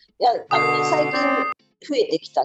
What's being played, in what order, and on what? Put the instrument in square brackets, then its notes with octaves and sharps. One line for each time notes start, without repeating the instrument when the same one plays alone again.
[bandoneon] B2 D3 [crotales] D#6 C7
[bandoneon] C4 C5 D5